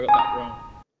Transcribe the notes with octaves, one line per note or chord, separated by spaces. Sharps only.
G#5
D#6
A#5